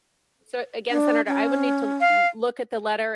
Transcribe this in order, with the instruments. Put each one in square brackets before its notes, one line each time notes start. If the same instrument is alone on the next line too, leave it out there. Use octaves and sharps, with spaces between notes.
[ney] D4
C#4
[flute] F5